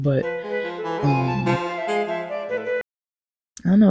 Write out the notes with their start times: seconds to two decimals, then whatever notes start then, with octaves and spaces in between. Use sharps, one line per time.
0.22 F3 B4
0.44 G#3
0.50 B4
0.64 F3
0.78 A4
0.84 E3
0.99 G#3
1.05 F3 G#5
1.26 A5
1.46 F3
1.67 F5
1.78 E5
1.87 G#3 F5
2.08 F3 E5
2.29 D5
2.49 A2 B4
2.57 A4
2.65 B4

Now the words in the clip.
But, um, I don't know.